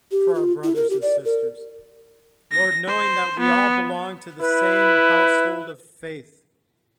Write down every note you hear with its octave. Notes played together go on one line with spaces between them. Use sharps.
G4
F4
E4
A#4
G4
D5
A#4
A#6
C5
B3
E4 B4